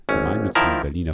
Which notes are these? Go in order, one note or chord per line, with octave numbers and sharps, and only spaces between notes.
G#1 C#4
D#3 F3 E4 A#4 A5